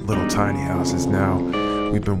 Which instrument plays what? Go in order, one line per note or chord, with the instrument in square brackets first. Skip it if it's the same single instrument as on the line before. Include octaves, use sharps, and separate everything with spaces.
[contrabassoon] E1 [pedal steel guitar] G3 D#4
[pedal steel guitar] C#3
[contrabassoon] F2
[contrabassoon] G#2 [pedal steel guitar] D5